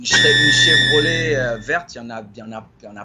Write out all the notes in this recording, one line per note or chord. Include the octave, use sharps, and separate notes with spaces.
E1 A6 A#6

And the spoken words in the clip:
Une Chevrolet euh, verte, il y, en a, y en a, il y en a